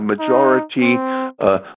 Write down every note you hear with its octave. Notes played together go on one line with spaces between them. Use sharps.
D#4
C4